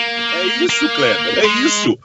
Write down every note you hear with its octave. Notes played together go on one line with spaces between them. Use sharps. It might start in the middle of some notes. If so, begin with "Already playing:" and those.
Already playing: A#3
A#3
G#3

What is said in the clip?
É isso, Kleber, é isso.